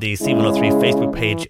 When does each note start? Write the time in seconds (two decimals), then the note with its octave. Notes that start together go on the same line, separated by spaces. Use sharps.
0.21 C#3 G#3 C#4 E4
1.12 E3